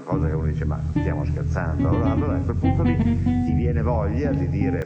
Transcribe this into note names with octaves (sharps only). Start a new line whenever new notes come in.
E1 D#2 D3 D4
E1 D#2 D3 D4
F#1 E2 B2 C#4
D4
C#4
D4
C#4
F#1 E2 B2 C4
B3
A3
A#3
B3
F1 D#2 D3
C4
D#2 D3 C#4
F1
C4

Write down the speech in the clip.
cosa che uno dice ma stiamo scherzando, allora, allora, a quel punto lì ti viene voglia di dire